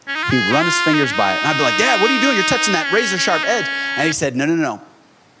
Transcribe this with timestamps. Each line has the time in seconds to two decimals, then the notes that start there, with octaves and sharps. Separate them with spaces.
0.08 C#4
0.16 D#4
0.23 F4
0.30 G#4
0.52 D#4
0.62 F4
0.94 D#4
1.04 C#4
1.14 D#4
2.85 C#4
3.17 C#4
3.30 D#4
3.44 C#4